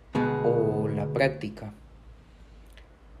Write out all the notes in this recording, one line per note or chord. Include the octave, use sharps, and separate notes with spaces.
D2 B2 G#3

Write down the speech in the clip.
o la práctica.